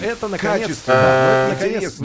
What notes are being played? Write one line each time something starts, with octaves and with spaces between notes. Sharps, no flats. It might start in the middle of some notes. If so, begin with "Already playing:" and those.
C3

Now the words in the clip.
Но это наконец, Качественный, да, но это наконец, интересный.